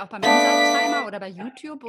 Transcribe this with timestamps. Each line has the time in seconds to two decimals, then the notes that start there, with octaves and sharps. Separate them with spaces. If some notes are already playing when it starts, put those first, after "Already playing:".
0.23 A3 B3 D4 F5 D6 B6